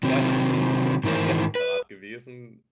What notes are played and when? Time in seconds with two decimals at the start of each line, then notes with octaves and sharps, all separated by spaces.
0.03 C3 D#3 F#3 C4
1.04 G#2 D#3 E3 A#4 C5
1.55 B4